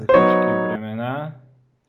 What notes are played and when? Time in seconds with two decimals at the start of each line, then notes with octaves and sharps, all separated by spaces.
0.09 C5
0.14 F#3 B3 D#4 C#5